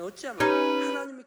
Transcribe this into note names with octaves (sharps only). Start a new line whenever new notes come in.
C#4 D#4 G4 B4 G6 G#6